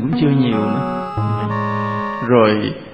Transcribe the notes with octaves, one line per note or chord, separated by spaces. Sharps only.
C#3 B3
F#3 G#4 E6
A2 G#3
C#5 D5 A#5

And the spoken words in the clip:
cũng chưa nhiều nữa. Rồi